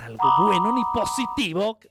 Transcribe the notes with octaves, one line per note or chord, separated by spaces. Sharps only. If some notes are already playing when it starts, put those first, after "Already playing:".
F#5 A#5 B5 D6 D#6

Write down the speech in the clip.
algo bueno ni positivo